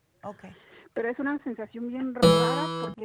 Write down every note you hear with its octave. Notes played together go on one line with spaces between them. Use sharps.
E3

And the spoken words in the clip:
ok. Pero es una sensación bien rara porque